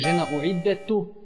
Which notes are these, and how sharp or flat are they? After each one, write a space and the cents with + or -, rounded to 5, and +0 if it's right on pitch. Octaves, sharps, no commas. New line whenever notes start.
D4 -40 E5 -45 G5 -5